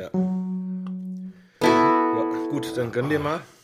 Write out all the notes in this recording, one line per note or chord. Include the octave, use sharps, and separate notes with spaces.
F#3
B3 E4 F#4 A4 A5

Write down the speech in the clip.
ja. Ja. gut, dann gönn dir mal.